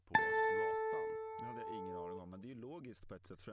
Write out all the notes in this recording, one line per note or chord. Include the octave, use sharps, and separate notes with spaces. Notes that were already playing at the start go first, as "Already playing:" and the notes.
A4 A5